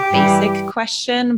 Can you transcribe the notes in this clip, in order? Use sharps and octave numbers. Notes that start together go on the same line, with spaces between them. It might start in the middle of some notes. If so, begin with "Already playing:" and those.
Already playing: G4
G2 E3 G3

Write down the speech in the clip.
basic question